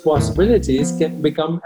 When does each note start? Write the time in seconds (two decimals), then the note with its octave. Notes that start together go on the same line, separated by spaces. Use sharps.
0.16 E2 A2 D#3 A3
0.35 C2
0.78 F3 B3